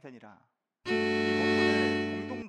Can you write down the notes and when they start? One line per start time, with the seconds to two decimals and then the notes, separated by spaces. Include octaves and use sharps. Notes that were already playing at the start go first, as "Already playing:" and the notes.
0.86 G2 A3 F#4